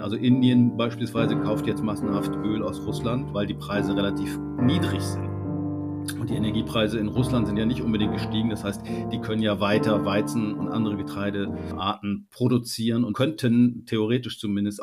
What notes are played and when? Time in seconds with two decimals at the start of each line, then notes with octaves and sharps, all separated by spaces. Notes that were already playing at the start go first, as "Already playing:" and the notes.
Already playing: A#2 G3 D4
0.30 A#2 G3 D4
1.16 D#2 D3 G3 C4
2.02 D#2 D3 G3 C4
2.87 D2 D3 G3 D4 F4
3.72 D2 D3 G3 D4 F4
4.58 G2 D3 F3
5.44 G2 D3 F3
6.29 D2 C3 D#3
7.15 D2 C3 D#3
8.01 A2 F3 A#3 F4
8.87 A2 F3 A#3 F4
9.72 D3 A3 C4
10.58 D3 A3 C4
11.44 F2 D#3 G3 A#3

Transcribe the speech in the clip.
Also Indien beispielsweise kauft jetzt massenhaft Öl aus Russland, weil die Preise relativ niedrig sind. Und die Energiepreise in Russland sind ja nicht unbedingt gestiegen. Das heißt, die können ja weiter Weizen und andere Getreidearten produzieren und könnten theoretisch zumindest